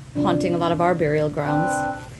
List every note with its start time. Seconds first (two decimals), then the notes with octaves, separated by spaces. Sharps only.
0.15 C3 F3 D4
1.44 C4 D4 B4
1.65 C5